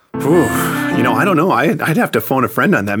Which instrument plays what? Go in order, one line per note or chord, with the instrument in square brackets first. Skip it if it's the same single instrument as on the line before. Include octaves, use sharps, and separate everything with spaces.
[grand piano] C3 E3 A3
[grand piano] F2 [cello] F4
[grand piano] C3 E3 A3
[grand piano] C3 [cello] D4
[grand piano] F3 C4
C3